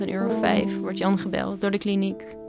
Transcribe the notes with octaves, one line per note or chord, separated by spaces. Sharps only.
A#3
A3
G#3
G3